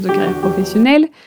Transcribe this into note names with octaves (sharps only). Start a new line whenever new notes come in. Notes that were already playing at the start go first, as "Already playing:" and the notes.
D3 G4
E2 F#4
E2 G4
F#3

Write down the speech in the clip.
de carrière professionnelle,